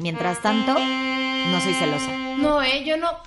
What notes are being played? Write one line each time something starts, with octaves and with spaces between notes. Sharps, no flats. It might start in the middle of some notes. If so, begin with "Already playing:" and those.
A#3
C4
C4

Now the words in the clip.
Mientras tanto, no soy celosa. No, eh, yo no,